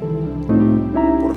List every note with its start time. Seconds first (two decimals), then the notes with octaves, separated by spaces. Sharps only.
0.02 D#3 E3 A4
0.26 D4
0.49 A2 A3 C4 D#4 F4
0.94 C#4 D#4 E4 E5 A#5